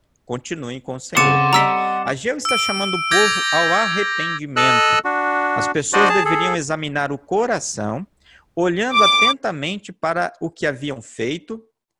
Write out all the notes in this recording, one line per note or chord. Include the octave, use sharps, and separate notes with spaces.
C#3 C4 F#5 C6 D6 A6 C#7 E7
G3 D5 D#5 A#5 E6 B6
E6 D7
D6 G6 G#6 A#6
A4 D#5 E6 F#6
D4 F#4
D4 F#4 C5 D5 D#5
G#4 A5
G#4 A4
D6